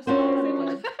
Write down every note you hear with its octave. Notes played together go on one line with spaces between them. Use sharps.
C#4 D4 F4 F#4 A#4 C5